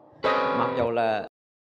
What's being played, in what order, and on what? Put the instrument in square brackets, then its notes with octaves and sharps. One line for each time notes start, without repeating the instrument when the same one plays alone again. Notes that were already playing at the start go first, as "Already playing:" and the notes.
[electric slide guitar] C4 G4 B4 [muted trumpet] C#4 [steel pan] A4 C5 D#5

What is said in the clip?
Mặc dầu là